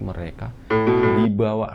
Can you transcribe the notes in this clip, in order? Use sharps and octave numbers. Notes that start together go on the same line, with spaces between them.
A2
B2
A2